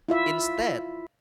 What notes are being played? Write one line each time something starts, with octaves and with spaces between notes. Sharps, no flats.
E4 F4 E5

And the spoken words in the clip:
Instead